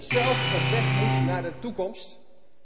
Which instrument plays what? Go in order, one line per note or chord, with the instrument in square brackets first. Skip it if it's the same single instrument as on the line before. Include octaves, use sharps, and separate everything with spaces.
[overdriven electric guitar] C3 B4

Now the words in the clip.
zelf op weg moet naar de toekomst.